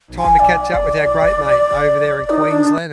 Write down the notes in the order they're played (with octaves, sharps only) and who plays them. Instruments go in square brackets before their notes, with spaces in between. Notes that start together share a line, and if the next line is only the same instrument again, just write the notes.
[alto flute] G#5
D5
D#4
D4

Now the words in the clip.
Time to catch up with our great mate over there in Queensland.